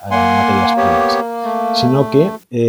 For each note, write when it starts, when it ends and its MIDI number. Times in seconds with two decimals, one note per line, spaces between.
0.11 1.86 58
0.11 0.73 78
0.11 0.73 80
0.11 0.73 84
0.77 1.20 59
0.77 1.20 67
0.77 1.20 73
1.44 2.35 57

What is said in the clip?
materias primas, sino que